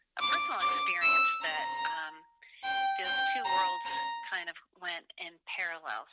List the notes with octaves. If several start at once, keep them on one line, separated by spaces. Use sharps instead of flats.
D6
D6
E6
A#5
G5
G5
A#5
A#5